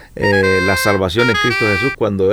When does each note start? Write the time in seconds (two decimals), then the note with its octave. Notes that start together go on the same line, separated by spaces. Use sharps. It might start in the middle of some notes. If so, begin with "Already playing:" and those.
0.22 A#5
0.32 G#5
0.43 C5
1.18 A#4
1.34 G#4
1.50 G4